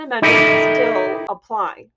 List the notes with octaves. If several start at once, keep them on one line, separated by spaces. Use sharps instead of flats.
D#4 E4 G4 A4 A#4 D#5